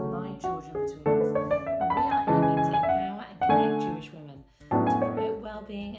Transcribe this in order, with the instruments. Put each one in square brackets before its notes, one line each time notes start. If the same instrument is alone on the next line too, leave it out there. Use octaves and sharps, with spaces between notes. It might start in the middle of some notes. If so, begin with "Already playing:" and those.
Already playing: [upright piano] C#3 F#3 A3 C#4
F#4
G#4
D3 A3 D4 A4
B4
C#5
D5
E5
F#5
B5
A5
G#5
C#3 E3 G#3 A5
G#5
G#5
G#5
E5
F#5
F#5
D3 A3 D4 G#5
A2 F#3 B3 D4 A5
G#5
C#5
A4